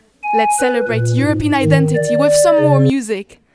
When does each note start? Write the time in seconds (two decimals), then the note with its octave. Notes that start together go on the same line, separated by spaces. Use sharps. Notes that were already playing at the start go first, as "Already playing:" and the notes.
0.23 G#5
0.59 B4
0.88 A#2
1.20 G#2
1.63 D#3
1.95 D5
2.59 C#3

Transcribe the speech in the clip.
let's celebrate European identity with some more music.